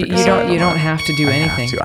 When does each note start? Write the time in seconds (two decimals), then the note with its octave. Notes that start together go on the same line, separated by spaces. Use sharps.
0.13 A#3
0.59 C#6
0.98 C#6